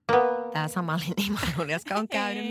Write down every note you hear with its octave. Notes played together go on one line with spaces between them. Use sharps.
A#3 B3